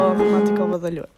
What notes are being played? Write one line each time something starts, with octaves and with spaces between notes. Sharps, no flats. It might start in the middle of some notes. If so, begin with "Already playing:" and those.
Already playing: A2 G#3 G#5
G#3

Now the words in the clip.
romântico badalhoco.